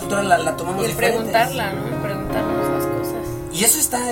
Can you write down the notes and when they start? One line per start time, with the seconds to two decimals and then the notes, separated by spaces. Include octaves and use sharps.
0.01 C#3 C#4 F4
0.20 F2
0.40 C#3 C#4 F4
0.58 C#3
0.77 D#3 D#4
0.96 D#3
1.15 F2 C#4
1.35 D#3
1.54 F2
1.73 C#3
1.92 F2 D#4
2.11 C#3
2.29 F2 C#4 F4
2.39 D#4
2.49 C#3 C#4 F4
2.58 D#4 G#4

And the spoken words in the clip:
culturas la, la tomamos Y el diferentes. preguntarla, ¿no? Preguntarnos las cosas. Y eso está,